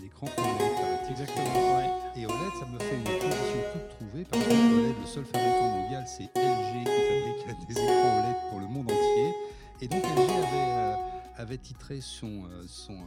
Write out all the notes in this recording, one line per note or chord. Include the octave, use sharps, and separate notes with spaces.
D#4
F4
F#4
G#4
F#4
G#4
F#4
F4
F#4
F4
G#3
F#3
F#3
G#3
A#3
G#3
A#3
F#4
F#4
G#4
G#4
F#4
G#4
F#4
F4
F#4
G#4
F#4